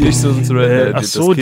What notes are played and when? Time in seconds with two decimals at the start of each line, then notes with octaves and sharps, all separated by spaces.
0.02 B2 D#3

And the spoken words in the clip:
nicht Susan Sarandon, äh, ach das so, Kind.